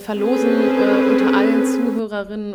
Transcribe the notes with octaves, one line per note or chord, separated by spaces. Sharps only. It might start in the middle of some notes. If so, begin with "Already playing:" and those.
C4 C#4 G#4 A4 B4